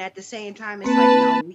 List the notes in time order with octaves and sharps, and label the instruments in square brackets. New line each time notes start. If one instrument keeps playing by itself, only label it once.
[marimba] A#3 C4 [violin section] B4 A5